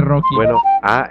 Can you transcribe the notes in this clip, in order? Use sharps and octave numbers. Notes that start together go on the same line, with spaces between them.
C6
C6
D#5
A#5
G5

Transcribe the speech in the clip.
Rocky. Bueno, ah,